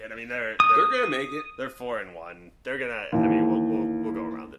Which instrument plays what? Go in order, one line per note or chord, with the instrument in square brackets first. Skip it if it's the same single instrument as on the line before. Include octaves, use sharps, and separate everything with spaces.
[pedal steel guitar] D#6
[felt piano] D#2 E3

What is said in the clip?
it. I mean, they're they're They're going to make it. they're four and one. They're gonna. I mean, we'll we'll we'll go around the